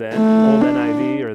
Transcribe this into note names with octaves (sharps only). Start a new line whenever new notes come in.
A3
D4